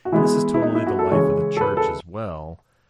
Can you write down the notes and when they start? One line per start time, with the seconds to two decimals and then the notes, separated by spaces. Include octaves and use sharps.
0.05 F#4
0.12 E3 G#3 B3 E4
0.54 E4
0.62 D#4
0.75 E4
0.87 F#4
0.99 A4
1.12 C#3 E3 G#3 C#5
1.57 A4
1.61 B4
1.77 A4